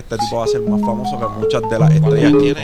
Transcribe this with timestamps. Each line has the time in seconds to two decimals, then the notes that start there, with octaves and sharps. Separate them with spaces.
0.19 G#5
0.46 G#4
0.67 G#3
0.83 A#5
1.04 F#5
1.23 C#6
1.42 A4
1.63 A5
1.79 D#3
2.06 G#4
2.22 D4
2.33 G#4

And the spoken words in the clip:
este tipo va a ser más famoso que muchas de las ¿Cuántos estrellas que tiene